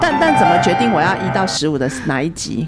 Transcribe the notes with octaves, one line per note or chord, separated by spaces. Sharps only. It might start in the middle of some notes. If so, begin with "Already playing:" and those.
Already playing: C2 A#2 G3
G3 A5
G5
C2
F5
C2
G5
A#2
C2
C2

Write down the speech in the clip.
但但怎么决定我要一到十五的哪一级？